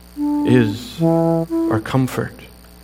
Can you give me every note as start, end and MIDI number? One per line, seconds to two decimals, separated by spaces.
0.17 0.70 62
0.98 1.43 52
1.49 1.78 64